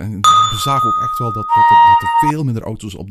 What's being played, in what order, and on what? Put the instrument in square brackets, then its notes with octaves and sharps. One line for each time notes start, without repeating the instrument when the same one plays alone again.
[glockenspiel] D#6
[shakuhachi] A#5